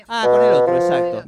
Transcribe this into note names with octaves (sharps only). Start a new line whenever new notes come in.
B2
F3